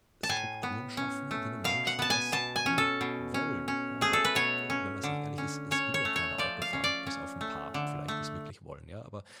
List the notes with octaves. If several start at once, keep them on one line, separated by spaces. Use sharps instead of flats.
A5
A2 G#5
B3
C#4
A3
B2 F5
F#5
B3 A5
G#5
B2 A5
G#5
C#4
A4
B2
C#4
C#4
A3 G#4
A4
B4
B2 C#5
C#4
D3
C#4
C#4 C#5
C#5
A3
C#5
F3 D5
F5
C#4
D5
C#4
A3
D3
A3